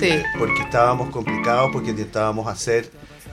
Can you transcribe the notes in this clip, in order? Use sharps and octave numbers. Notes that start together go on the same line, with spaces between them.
G#5
A5
C#3 F3
C#6
G#5
A5
F3 A3 D4 B5
C#6
D6
C#6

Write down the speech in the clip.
que, porque estábamos complicados, porque intentábamos hacer